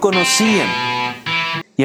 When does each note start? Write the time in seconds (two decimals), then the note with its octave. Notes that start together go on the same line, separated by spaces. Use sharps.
0.13 C4
0.45 B2
1.27 E3